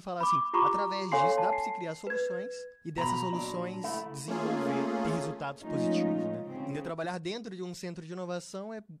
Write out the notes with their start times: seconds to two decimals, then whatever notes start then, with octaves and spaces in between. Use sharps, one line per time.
0.21 B5 D6
0.53 F4 G4 A#5 B5 C#6 D6
1.12 A4 C#5 F5 G#5 C6 C7
1.38 A5
1.53 C7
2.07 B4 G#6
2.98 B2 A#5 B5
3.33 A#2 F#3 D4
3.83 C#3 A3 E4
4.28 A3 A#3 C#4 F4 G#4
5.61 F3 G#3 A3 C#4 D#4 F4
6.46 C#3 C4